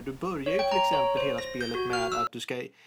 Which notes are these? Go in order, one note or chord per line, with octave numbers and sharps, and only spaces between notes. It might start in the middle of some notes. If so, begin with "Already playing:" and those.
C#5
G5
A#5
C#5
C5
A#6
G6
F#4
F6
E6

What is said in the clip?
Du börjar ju till exempel hela spelet med att du ska